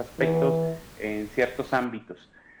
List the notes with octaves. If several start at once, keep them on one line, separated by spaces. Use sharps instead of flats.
E3